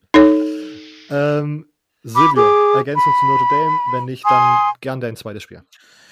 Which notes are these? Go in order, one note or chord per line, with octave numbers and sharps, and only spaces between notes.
D#4 A4 C#5
B5 D6
G#4 D6
B5
G#5 C6 D#6